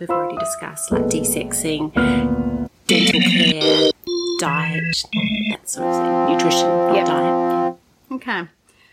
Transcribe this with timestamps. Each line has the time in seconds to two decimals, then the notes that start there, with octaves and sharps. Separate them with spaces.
0.09 F4 C5 B5 C6 E6
0.37 E5 D#6
0.91 A#1 B2 G#3 A4 B4
1.95 G#1 D2 A#2 B3 F6
2.89 F#3 G3 A3 B3 A4 F5
3.13 F3 F#3 A#3 B3
3.61 D#4 G4 A#4 B4 D#5
4.07 F4
4.46 E3
5.13 G#3 A3
5.75 F3 C4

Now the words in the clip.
we've already discussed, like desexing, dental care, diet, that sort of thing. Nutrition, not Yep. diet. Yeah. Okay.